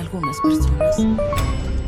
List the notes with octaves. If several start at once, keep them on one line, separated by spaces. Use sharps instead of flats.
C#6
D#4
C2
D#5
A3
D5
C#6